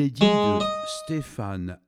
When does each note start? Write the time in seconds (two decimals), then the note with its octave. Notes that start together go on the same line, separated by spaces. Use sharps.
0.21 G#3
0.60 D#5